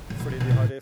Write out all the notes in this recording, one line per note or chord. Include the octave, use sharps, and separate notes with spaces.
C#3
B2
C#3
B2
A2